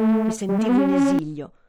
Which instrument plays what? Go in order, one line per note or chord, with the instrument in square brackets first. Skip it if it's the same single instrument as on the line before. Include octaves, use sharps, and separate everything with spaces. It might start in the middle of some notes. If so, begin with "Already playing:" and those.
Already playing: [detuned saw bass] A3
G3
A3
B3
C#4